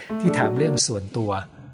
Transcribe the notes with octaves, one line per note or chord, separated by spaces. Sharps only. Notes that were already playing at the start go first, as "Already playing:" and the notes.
A3
D4 A4
F#3
D4
A#3